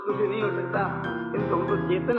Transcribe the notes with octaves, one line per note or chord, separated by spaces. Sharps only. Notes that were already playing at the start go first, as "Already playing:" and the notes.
C3 G3 C4 C#6
C#6
C3 F3 C4 F4 F6
E2 C3 G3
E3 A#3 F4 G6
E2 C3 E3 G#3 C4
E2 C#3 E3 G#6